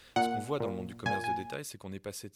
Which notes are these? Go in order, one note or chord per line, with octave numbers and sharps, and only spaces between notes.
A#2 F#5
A#2
A#2 G#5
G#5